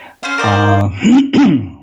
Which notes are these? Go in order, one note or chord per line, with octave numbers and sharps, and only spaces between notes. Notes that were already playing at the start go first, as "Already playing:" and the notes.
C#4 C5 F5
A#4 C5 D5
D#4
F5